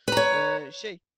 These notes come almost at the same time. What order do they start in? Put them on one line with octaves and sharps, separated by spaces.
B4 A#5 C#5